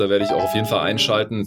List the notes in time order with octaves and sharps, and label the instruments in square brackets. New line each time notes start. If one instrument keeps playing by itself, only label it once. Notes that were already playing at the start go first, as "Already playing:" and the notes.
[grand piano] E5
G5
[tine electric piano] G3 [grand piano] E5 G#5
[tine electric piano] G#4
C#3
C#4
G3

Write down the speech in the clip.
Da werde ich auch auf jeden Fall einschalten.